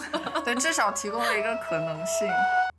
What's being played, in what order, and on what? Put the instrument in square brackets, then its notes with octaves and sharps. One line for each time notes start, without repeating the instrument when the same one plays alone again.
[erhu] C#5
D5
E5
E5
E5
F#5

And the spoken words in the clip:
但，至少提供了一个可能性。